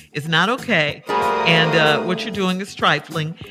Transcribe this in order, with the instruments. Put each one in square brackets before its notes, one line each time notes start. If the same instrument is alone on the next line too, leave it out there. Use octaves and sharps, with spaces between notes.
[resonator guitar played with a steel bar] G3 G#4 [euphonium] A3 [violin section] A#3 C5 D#6 [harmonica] F#4 A#4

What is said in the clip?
It's not okay. And uh, what you're doing is trifling.